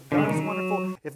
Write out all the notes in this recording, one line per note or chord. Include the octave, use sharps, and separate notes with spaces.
D3
G#3
C#3
D#3
F#3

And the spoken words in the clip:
if God is wonderful, if